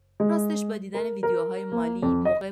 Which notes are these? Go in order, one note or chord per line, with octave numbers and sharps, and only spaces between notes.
G#3
A#4
A#4
A#3
F2
D#5